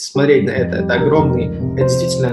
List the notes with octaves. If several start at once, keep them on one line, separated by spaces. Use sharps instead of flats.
G3 G4
G#2
F2
G3
F1 A#4
F2
C#2
C3
F3 C5
F3